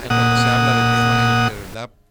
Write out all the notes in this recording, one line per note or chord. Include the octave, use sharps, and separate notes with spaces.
A#2 F#5 D#6